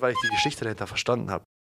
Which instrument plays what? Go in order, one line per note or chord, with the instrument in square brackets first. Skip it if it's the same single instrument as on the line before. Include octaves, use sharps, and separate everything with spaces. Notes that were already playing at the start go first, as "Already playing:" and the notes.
[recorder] C6
G#6
G#5